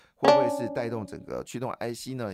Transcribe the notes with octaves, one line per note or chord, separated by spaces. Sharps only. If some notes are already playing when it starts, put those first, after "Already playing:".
C#4 D4